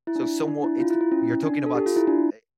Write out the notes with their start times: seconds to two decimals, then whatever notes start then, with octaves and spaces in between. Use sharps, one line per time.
0.07 E4
0.16 D4
0.48 D4
0.64 E4
0.80 F4
0.90 E4
1.01 E4
1.12 C#4
1.43 D4
1.66 A4
1.75 G4
1.86 F4
1.96 E4
2.07 D4